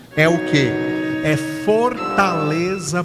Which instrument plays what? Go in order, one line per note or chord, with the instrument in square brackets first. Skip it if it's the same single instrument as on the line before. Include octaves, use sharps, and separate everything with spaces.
[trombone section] F#2 B2 F#3 [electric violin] D#4 C#5
[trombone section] D3 F3 G3 [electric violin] E6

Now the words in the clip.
é o que? É fortaleza